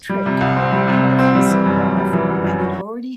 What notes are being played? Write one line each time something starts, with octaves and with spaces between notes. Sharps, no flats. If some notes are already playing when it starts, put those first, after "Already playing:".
G3
C3
C2
C4
G3
C3
C2
C4
G3
E3
F#2
F#2
G3
E3
F#2
F#2
F#3